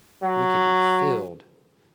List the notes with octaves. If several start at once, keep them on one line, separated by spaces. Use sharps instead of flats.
F#3